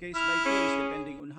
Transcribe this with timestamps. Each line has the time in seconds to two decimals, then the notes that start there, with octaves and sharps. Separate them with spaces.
0.15 E4 F6
0.45 C#4 G#4